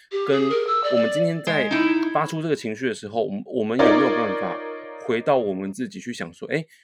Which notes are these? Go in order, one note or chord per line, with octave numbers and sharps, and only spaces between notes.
G4
G#4
A#4
E6
D5
D5
G#3
D#4 E4
D#4 F4 A#4 C#5 D5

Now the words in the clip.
跟我们今天在发出这个情绪的时候，我们我们有没有办法回到我们自己去想说，哎？